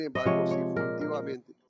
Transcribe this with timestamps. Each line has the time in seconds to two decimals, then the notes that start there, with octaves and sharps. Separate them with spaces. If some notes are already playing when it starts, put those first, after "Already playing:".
0.15 D#5
0.25 C3 F3 G#3 C#5
0.51 C#5
0.76 A#2 G#3 A#4
1.01 A#4